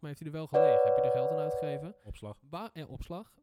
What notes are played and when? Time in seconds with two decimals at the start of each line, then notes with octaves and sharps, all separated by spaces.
0.54 B4 C#5 D5 F#5